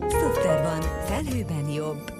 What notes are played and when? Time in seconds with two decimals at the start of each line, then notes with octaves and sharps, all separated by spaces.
0.02 G#4
0.14 A#4
0.25 B4
0.36 C#5
0.48 D#5